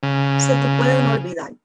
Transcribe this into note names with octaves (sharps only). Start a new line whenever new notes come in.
C#3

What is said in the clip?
se te pueden olvidar.